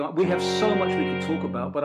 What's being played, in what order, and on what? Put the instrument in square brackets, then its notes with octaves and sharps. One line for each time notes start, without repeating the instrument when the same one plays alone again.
[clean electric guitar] F#2 C#3 F#3 [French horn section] G3 C4 A#4 [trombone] F#4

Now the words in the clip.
on. We have so much we could talk about, but